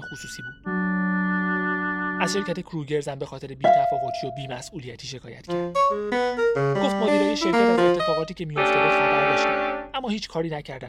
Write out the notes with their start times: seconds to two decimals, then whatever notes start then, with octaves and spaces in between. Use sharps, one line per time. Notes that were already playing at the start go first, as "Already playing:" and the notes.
0.02 F#6
0.66 F#3 D4
3.64 E5 F5
5.49 F3
5.75 C#5
5.91 G#3
6.12 B3
6.38 A#4
6.56 C#3
6.75 G3
7.07 D4
7.41 E4
7.53 A#3
7.77 F3
8.00 D#5
8.57 A3 C#4 D4 G4 A4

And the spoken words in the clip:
خصوصی بود. از شرکت کروگرز هم به خاطر بی‌تفاوتی و بی‌مسئولیتی شکایت کرد. گفت مدیرای شرکت از اتفاقاتی که میافتاده خبر داشتن اما هیچ کاری نکردن